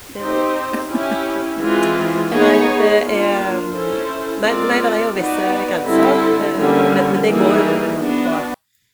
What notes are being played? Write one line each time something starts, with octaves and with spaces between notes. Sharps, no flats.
C4 D#4 G4 C5
C#4 E4 G4
E3 G#3 C4 F4 G#4
B3 D#4 G#4 C#5
A#3 D4 F4
C#4 E4 A4 C5
G#3 C4 F4 A#4 D5
B3 D#4 F#4 B4 D5
D3 G3 C4 E4 A4
D3 G3 A#3 C#4
E3 G3 A#3 D#4 G#4
B3 D4 F#4